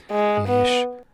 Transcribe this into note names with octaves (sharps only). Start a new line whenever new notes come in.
G#3
B3